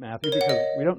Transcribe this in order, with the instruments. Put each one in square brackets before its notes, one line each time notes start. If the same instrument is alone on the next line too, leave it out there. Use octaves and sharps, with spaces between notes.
[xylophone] A#4
C#5
F#5
D#5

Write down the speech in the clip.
Matthew because we don't